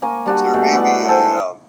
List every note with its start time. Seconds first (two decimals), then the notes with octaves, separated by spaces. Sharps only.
0.02 A#3 G#5 C#6
0.26 G3 D4 F#4
0.54 B2 A3 G#4
0.73 B3 E4 D5
1.09 A4 C5 G5 G#5